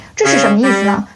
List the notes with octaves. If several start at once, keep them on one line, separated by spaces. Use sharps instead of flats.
C#3
G3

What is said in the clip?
这是什么意思呢？